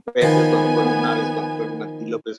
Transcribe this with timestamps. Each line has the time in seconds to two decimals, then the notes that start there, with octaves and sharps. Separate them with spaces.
0.21 D#3 F3 B3 G#5